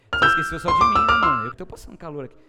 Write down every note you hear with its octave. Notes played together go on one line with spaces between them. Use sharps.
F6
E6 G6
C6
D6
E6
D6 F6
C6 E6